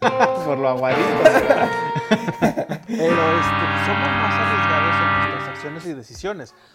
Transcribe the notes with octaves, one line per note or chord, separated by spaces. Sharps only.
C4
B2 A#3 D4 A4 C#5
C3
A#4
G2 C#3 G3 C#4 D#4 G4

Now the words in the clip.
Por lo aguadito será. Pero este, somos más arriesgados en nuestras acciones y decisiones.